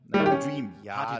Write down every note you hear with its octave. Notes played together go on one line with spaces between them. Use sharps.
G3
D#3
G4
C#4